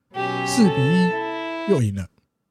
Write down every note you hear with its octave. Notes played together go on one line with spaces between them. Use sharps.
B2 F#3 C#4 G4
A4
E4